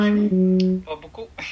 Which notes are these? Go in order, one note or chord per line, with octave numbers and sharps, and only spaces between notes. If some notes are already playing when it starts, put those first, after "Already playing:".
Already playing: G#3
F#3